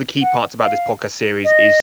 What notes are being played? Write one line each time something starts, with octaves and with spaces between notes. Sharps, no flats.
F#5
F5
D#5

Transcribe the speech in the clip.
the key parts about this podcast series is